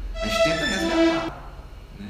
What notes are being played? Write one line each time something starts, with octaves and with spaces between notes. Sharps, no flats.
E5
A6
E4